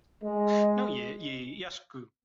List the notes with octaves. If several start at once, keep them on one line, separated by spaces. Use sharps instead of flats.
G#3